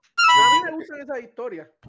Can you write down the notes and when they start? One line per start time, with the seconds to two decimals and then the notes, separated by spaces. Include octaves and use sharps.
0.18 F6
0.23 E6
0.29 B5